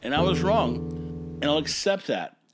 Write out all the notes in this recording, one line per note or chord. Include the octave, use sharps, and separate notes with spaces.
E2 D3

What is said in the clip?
And I was wrong. And I'll accept that.